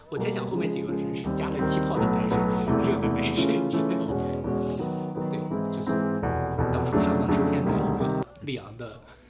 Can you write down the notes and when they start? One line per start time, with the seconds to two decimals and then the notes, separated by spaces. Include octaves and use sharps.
0.17 B2 G3 A#3
0.52 C#3 F3 G#3
0.88 C#3 F3 G#3
1.24 D#2 D#3 G3 C4
1.59 D#2 D#3 G3 C4
1.94 B1 A2 F#3 B3
2.31 B1 A2 F#3 B3
2.67 E1 E2 C3 E3 A3
3.02 E1 E2 C3 E3 A3
3.37 C#3 E3 A3 C#4 F4
3.73 C#3 E3 A3 C#4 F4
4.08 E2 B2 G#3 C#4 F#4
4.44 E2 B2 G#3 C#4 F#4
4.79 D#3 F#3 B3
5.15 D#3 F#3 B3
5.50 G#2 E3 G#3 C4 E4
5.86 G#2 E3 G#3 C4 E4
6.22 F1 E2 B2
6.58 F1 E2 B2
6.93 F2 C#3 F#3 A3 D4
7.28 F2 C#3 F#3 A3 D4
7.64 E1 D2 C3 D#3 G3
8.00 C3 D#3 G3